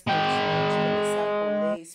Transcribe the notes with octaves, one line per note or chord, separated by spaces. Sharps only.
G#3 G5